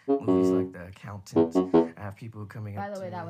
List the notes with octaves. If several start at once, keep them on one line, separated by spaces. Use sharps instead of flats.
C#3
F#2
E2
F#2
E2